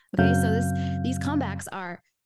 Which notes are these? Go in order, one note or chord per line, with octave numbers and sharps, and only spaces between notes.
F#2 C#3 F#3 C4 F5 G6